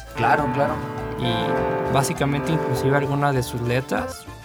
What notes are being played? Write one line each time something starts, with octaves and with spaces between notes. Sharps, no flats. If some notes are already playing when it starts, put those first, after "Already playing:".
D3
A2
B2
A2
F3
E3
D3
C3
B2
B2
C3
D3
C4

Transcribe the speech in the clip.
Claro, claro. Y básicamente inclusive algunas de sus letras